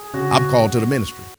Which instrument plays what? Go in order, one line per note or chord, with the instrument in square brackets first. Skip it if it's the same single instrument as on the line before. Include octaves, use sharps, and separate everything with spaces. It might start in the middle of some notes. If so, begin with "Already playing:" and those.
Already playing: [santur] G#4
[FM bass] C#3 [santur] F#4